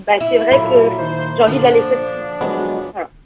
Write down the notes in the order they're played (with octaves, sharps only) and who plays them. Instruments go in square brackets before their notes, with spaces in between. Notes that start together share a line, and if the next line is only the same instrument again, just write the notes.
[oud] E4
[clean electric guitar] A#2 A#3 B5 [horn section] F#3 F4 A4
[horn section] D#3 C5
[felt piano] D3 [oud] F3 [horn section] D4
[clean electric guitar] F#3 G#3 B3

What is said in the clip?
bah, c'est vrai que j'ai envie de la laisser plus, plus con. Voilà.